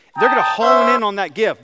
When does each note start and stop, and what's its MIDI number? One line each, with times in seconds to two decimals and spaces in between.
0.17 0.52 79
0.17 0.52 81
0.17 0.52 82
0.17 0.52 87
0.60 0.97 61
0.60 0.97 72
0.60 0.97 76